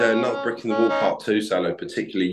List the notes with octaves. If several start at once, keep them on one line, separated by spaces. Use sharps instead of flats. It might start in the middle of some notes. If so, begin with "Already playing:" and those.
Already playing: C#4
C#4
C#4 D#4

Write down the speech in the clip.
Uh, another brick in the wall, part two solo, particularly.